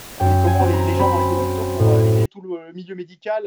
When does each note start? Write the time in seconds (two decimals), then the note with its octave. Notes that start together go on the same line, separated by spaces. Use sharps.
0.20 F#2 G5
0.47 G#5
0.60 C4
0.73 A#5
0.99 C4 B5
1.39 C4
1.79 A2